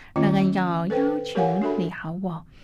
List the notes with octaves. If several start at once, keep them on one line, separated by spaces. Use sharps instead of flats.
D#3 A3 C#4 F4 D#5
A4 B4 C5 G5
G4 A#4 C#5 F5 F#5 G#5
D4 F#4 A4 E5 B5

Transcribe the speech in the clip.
那个要邀请你和我。